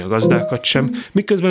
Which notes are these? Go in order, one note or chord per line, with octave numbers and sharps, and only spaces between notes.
E3 F#3 G3 F4 B4 C5
D#5
A3 B3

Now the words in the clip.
a gazdákat sem, miközben